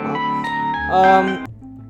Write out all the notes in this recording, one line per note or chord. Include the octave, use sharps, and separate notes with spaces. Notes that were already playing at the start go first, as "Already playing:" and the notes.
Already playing: D3 F#3 A3 C4
B5
A#5
G#5
E3 G#3 C4 G5
G5